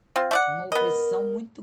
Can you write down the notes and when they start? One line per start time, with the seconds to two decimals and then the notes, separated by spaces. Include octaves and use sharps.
0.16 C4 F4
0.31 A3 D5 F#5
0.72 B3 A#4 D#5